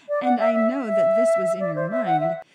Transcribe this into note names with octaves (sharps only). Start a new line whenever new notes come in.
D5
F#5
E5
E5
E5
D5
C5
E5
F#5
E5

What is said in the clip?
and I know that this was in your mind.